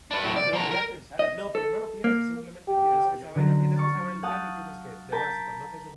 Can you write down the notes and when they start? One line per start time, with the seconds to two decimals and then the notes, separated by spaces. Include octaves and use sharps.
0.11 D4 B4
0.23 A2 F#3
0.36 D5
0.53 F3 A#5
0.71 A#4
1.19 D#5
1.55 A4
2.04 A#3
2.68 G4
3.35 D3 F#3
3.76 C#6 F6 A6
4.23 F5 F#5 A5 D#6 G6
5.12 A#4 A5 B5 G6